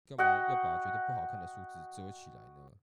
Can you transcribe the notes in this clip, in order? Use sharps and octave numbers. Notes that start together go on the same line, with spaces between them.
F#4 D#5 F#5 G5